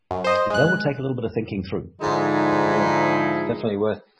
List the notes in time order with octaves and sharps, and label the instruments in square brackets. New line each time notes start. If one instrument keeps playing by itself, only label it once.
[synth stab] F#2
C5 D#5
G#3 F#6
[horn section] G#2 D3 F3 G#3 D#4 E4